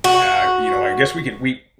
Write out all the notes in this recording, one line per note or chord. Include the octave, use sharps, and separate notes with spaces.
F#4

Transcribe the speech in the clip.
uh, you know, I guess we could we